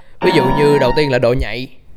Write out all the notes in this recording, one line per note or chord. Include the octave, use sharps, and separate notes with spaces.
E3 F3 G3 A#3 B3 C#4 A#5